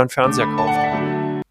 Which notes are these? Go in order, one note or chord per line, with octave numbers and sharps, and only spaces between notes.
D3 A3 D6
B5
A5
F#5
D5
E5
D3 F#3 A3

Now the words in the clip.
einen Fernseher kauft.